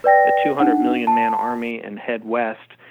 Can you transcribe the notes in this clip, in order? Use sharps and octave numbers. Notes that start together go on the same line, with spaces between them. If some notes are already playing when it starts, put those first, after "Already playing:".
B4 D5 G5 A#6
D4 D#4 F#5
A5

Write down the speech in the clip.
a 200 million man army and head west